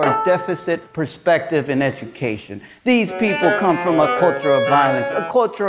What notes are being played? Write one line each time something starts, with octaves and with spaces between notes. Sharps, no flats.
A4
F#3
D4
G#3
F#3
F3
C3
B3
C#3
C#5
D3
C#4
E3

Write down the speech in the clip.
our deficit perspective in education. These people come from a culture of violence, a culture